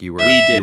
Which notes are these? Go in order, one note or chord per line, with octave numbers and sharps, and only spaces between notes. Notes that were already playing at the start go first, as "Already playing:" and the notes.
E5